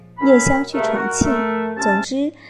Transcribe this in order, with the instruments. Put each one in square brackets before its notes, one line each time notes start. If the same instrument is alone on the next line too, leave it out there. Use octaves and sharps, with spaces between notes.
[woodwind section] F#2 C#4 B5
[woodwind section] G2 C#3 A3 [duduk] A#4
[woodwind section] F#4
A3
C3 C#4 A5